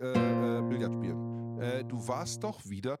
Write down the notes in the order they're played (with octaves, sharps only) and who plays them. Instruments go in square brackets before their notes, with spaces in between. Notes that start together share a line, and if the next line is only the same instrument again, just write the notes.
[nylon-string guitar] A#2 F4 C5